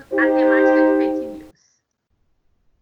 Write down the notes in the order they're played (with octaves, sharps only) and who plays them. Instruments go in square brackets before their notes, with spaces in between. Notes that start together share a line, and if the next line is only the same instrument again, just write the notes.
[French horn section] D#4 G4 C5